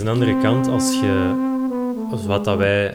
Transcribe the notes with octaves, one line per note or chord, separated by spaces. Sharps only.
C4
B3
A3
G#3
G#3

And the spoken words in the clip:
de andere kant, als je, wat dat wij